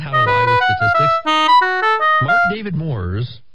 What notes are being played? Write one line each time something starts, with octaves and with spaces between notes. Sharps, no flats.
D#5
B4
B4
F#5
F5
E5
D#4
B5
F#4
A4
D#5
F5